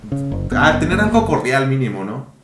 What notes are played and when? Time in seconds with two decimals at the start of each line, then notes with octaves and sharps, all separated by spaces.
0.12 C#3
0.32 F#1
0.51 F#1 B3
0.71 F#1
0.91 F#1 A#3
1.12 F#1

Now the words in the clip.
Ah, tener algo cordial mínimo, ¿no?